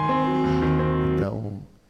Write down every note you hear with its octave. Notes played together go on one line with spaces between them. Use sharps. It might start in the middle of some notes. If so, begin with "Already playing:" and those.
Already playing: D#3 G#5 C6
C4
F#3
D#2
D#3
C4
F#3